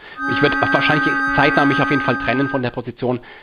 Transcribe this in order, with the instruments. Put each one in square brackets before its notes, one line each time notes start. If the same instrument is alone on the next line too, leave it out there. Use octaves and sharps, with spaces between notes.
[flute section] C#4 D#6 G6